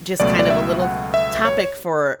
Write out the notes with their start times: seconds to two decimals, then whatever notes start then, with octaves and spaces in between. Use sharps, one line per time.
0.20 C#2 B2 F#3 A3 D5
0.39 D5
0.50 E5
0.82 F#5
1.14 E5
1.45 C#5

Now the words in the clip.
just kind of a little topic for